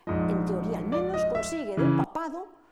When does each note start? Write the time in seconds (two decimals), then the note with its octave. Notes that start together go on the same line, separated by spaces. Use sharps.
0.07 A#1 G#2 F3 D#5
0.92 D5
1.14 D#5
1.35 E5
1.77 C#3 E3